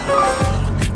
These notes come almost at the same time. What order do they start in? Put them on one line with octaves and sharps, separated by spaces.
C#5 D#6 D6 G5 C5